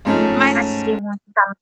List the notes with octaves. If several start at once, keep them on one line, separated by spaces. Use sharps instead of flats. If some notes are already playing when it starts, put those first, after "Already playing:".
G#2 F3 A3 C#4